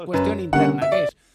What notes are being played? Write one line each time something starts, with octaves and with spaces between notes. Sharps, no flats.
F#2 B4
D3 G3 A#3 C#4 F#5
E5
D5